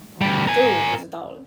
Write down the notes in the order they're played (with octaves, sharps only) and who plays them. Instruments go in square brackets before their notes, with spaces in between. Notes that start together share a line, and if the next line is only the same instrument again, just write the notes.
[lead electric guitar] D2 G3
A#4 G#5